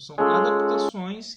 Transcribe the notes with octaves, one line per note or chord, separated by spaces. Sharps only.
G#3 C#4 F4 A4